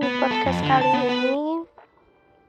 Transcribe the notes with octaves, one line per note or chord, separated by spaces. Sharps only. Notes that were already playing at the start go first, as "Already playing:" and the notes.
B3
A4
F2
D3
A5
B3
B4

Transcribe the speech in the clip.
di podcast kali ini,